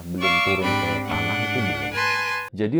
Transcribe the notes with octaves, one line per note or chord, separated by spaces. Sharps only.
D5 F5 C#6 D6 E6
G#2 G3 C4 D4 B5
G#2 D4 F#5
B4 G#5 A5 C6